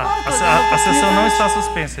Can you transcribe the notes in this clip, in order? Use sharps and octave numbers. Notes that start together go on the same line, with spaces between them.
G#4 A5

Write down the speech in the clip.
agora. A, a- a sessão não está suspensa,